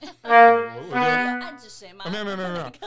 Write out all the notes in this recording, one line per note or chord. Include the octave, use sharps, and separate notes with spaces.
A#3
B3